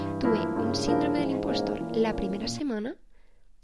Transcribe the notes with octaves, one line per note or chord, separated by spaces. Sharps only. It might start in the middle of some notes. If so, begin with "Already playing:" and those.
Already playing: G2 E3
F3 A#3 E4 A#4
G2 C#3
F3 A#3 E4 A#4
G#2 E3
A#3 C#4
A#2 E3
A#3 C#4
A#2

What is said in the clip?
tuve un síndrome del impostor la primera semana